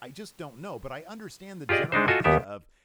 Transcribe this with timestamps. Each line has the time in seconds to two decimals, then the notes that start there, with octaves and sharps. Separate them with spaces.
1.69 F4 G4 G#4 D5 D#5
1.92 G#3 D4 D#4 C5
2.08 F4 F#4 A4 D#5 G#5
2.24 D#2 B3 G4 E5